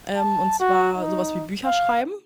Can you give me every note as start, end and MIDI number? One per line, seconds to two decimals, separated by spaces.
0.17 0.58 81
0.59 0.91 66
0.97 1.45 63
1.65 1.99 77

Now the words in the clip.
Ähm, und zwar sowas wie Bücher schreiben.